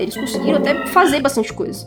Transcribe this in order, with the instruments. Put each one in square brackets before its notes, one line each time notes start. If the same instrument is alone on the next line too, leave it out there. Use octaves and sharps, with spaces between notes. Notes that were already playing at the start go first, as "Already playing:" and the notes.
[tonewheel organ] A3 B5
F#3 G#3 A3 C4 C#4
E5 A#5
G#5 F#6 G6 A6